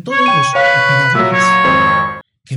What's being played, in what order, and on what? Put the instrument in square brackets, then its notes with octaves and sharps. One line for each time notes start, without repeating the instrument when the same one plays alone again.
[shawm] C#5
[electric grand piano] G5 D#7
[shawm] B4 [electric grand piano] C#5 F5 C#6
[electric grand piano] A#2 F#3 [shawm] E5
[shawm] C#5
[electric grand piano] G#1 F2 C5